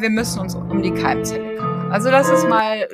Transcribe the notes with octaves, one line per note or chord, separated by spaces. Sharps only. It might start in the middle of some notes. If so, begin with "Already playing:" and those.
D1 B1 F3
A3 E4
C#3 F3 D#6
D#4 E4 C5 C6 G#6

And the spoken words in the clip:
wir müssen uns um die Keimzelle kümmern. Also das ist mal